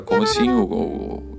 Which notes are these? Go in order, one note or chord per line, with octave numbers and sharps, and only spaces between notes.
A#4
A4
G#4
F#4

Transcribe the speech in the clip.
Como assim o, o